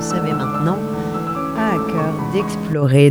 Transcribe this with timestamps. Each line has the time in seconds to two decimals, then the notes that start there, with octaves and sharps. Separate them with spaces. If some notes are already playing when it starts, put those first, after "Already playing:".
Already playing: E2 E3 A3 D4 E6
0.10 G#2 E6
0.31 D3 E6
0.42 D6
0.52 D4 E6
0.73 A3
0.93 E2
1.14 E3 E6
1.27 E6
1.35 C#4 D6
1.56 A3 D6
1.67 D6
1.76 G#2 E6
1.87 D6
1.98 C#3 C#6
2.19 E2 B5
2.39 G#3 C#6